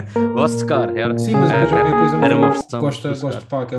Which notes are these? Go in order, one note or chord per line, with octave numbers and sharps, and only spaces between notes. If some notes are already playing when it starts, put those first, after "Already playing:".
Already playing: G#2
A#3 A#4
A#2
F4
A#2
C#3 G#4
A#4
C#2
G#4
A#3 G#4
C#4 A#4
G#4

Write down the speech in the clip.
o Oscar. Era, Sim, mas depois, é, depois é um vilão que gosta, gosta pá, que é